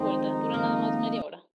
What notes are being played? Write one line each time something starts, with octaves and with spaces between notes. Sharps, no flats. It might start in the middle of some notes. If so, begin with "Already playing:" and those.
Already playing: F2 D#3 G#3 C4 D#4
A#3